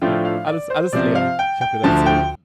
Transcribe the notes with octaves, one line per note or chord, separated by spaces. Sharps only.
A2 F3 A3 D4 F4 G5
F5
D5
C5
C3 F3 C4 D5
F5
G5
G5
D2 D3 F3 A5
G5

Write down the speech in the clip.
ne? Alles, alles leer. Ich habe gedacht so,